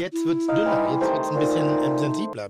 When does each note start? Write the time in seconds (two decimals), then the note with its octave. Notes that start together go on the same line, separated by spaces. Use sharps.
0.12 E4
0.48 D#4 F5
0.66 E3 G3 C6
1.01 C3 D#3 A3 C5
1.36 A#2 D#4